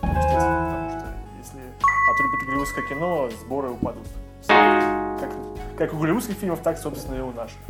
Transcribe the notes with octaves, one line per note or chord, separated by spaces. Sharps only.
D#2 E3 G#5
C5
E4 F#5
C#6 B6
G#3 D#4 F4 F#4 G#4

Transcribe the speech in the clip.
Ну, естественно, потому что если отрубят голливудское кино, сборы упадут в среднем. Как, как у голливудских фильмов, так, собственно, и у наших.